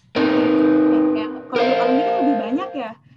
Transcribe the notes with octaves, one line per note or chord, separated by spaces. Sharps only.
C4 D#4 A#4 B4
A#4 C5 F5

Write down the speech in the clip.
Mm. Yang kayak kalau grup alumni kan lebih banyak ya